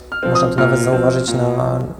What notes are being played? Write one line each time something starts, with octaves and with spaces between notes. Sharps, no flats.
F6
F3 C4
D#6
A#2 F6
F3 C4
A#2
F3 C4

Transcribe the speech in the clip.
można to nawet zauważyć na,